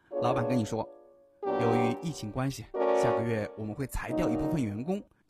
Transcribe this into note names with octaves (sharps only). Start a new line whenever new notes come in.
B3 D4 F4 G#4 C#5
A#2 F#3 B3 D4 G4
A3 C#4 F#4 A#4 D5
A#2 F#3 A#3 D#4